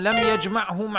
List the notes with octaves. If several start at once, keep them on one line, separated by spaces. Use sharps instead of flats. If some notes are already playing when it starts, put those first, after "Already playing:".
F5
A#4
A4